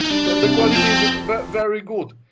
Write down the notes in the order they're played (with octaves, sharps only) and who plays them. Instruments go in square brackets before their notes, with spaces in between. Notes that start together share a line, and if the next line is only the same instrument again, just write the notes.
[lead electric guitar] D#4
[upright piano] G3 [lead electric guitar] D4
[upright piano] G3
C3
F2
[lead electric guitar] A#3
[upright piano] F3 [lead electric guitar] C4